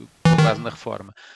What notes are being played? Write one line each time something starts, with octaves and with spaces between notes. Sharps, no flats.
E3
D#3